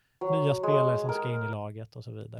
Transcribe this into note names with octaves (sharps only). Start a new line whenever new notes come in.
F#3
G#3
A#4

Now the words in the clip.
nya spelare som ska in i laget och så vidare.